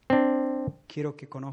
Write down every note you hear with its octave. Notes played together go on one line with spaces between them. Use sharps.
C4 D4